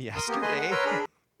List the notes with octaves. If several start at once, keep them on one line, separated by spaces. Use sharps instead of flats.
A#4 C6 D#6
A#3 B3 G4
A3 G#4 B4 D#5 G#5 C6
F#5
A#4 B4 C#5 A#5 C6 E6
D4 G#4 B5